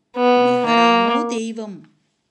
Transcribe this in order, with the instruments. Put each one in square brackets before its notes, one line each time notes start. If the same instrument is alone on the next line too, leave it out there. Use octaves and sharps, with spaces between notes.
[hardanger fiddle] B3
A#3